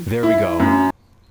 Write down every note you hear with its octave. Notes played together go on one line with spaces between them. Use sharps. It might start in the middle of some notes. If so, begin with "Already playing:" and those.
E4
F#2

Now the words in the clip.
There we go.